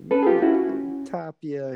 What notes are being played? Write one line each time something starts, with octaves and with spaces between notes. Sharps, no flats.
C#4 A4 B4
G#4
F4 G4
C#4 E4 F#4